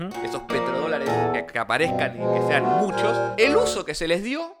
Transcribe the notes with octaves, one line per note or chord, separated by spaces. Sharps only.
A#2 F#4
F3 A#3 D#4 A#4 D5
E2 A#2 G#3 A4
G2 B2 C4
B2 F3 G#3
G3 A3 B3 D4 F4 F#4
A#2 G3 A#4 C5 G#5
D2 F#4 A4 D5